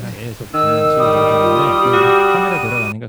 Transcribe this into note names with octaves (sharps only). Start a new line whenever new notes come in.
D#3 E6
G3 D#6
F4
G4
F#4
D#7